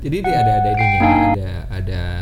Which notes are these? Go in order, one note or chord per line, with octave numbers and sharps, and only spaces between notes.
F#5
G5 C7 D7
A#3 D4 D#4 F5 G#5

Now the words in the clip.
Jadi dia ada ada ininya, ada ada